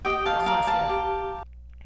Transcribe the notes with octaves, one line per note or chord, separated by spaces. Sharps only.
G4 D#5 G5
F5 A5
A#4 D5 F5
F5 A5
G4